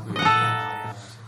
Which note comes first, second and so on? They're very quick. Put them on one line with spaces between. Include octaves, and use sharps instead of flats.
D#5 F#5 A#5 A4